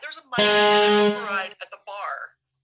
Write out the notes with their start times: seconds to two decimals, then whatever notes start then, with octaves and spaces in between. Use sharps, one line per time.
0.39 G#3